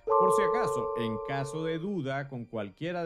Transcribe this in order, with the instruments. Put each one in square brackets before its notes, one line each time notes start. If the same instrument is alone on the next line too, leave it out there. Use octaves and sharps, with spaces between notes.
[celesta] A4 A#4 C#5 A5 C6 D6